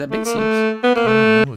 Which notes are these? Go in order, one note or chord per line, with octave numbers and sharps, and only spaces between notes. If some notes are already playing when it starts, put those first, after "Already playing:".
A3
A#3
A3
B3
A#3
A3